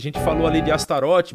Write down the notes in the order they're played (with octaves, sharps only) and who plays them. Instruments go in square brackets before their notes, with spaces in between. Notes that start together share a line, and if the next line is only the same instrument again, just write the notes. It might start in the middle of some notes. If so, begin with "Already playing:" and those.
[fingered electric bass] F1 B1 [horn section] C4 G4 G#4 [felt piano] D5 F#5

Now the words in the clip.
gente falou ali de Astarote,